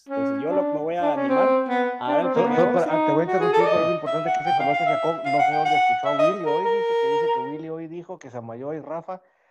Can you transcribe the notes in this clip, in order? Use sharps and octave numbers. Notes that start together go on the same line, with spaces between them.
C#4
D4
D4
C#4
C4
B3
D4
C4
A#3
B3
D#4
F#4
G#4
A4
D5
D#5
E5
F#5
G5
F5
F5
E5
F5
F#5
G5
F#5
E5
D#5
A#4
A#4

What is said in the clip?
Entonces yo me voy a animar a dar el primer Te voy a interrumpir por algo importante que dice Colocho Chacón, no sé dónde escuchó a Willy hoy, dice que dice que Willy hoy dijo que Samayo y Rafa